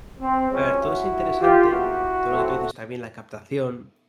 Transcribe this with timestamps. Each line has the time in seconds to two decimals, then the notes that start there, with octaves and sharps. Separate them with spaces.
0.20 C4
0.50 D2 C#3 F3 G#3 B3 C#4
0.79 E4 F#4
1.09 G2 D3 G3
1.39 F4 G4
1.69 D#2 C#3 F#3 B3 E4 F#4
2.29 A2 F#3 A3 C4